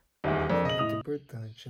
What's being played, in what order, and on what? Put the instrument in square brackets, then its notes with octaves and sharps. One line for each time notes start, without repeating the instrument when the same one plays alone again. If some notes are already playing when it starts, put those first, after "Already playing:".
[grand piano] D#1 E2 [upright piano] D#4 E5
[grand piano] F2 [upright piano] D4 A#4 D5
[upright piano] C#3 [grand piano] D#5 F#7
[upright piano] A2 D#6 F7